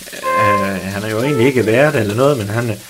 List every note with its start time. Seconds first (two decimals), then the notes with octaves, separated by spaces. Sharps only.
0.24 C5
1.25 A4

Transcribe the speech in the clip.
Øh, han er jo egentlig ikke været eller noget, men han,